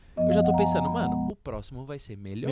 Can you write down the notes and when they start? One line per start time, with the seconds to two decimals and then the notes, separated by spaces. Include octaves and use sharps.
0.16 F#2 F3 B3 D#5
0.31 F5
0.45 F#5
0.54 A#5
0.58 G#5
0.72 A#5
0.86 B5
1.00 B2 G#3 B3 F#5